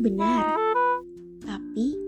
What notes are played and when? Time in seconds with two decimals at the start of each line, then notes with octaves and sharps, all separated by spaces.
0.20 E4
0.38 D#4
0.57 A4
0.75 B4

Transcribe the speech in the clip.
benar. Tapi